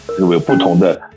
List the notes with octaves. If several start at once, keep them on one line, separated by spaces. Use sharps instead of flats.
A#4
C#4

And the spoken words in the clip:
有不同的。